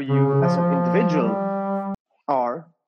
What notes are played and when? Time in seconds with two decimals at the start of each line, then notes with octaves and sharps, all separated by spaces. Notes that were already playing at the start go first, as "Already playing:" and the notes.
0.09 C#3
0.25 C#3
0.41 F3
0.57 F3
1.22 G3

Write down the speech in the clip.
you as an individual are